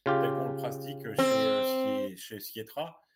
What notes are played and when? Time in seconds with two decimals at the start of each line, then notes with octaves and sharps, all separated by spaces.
0.06 C#3 F4 G4
1.19 C4